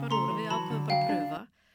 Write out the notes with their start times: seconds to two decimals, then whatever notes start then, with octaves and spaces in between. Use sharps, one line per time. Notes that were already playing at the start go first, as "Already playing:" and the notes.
Already playing: C#3
0.11 A3 A#5 C6
0.30 E3
0.50 F#3 A5 B5
0.70 D3
0.89 F#3 F5 G5
1.09 D4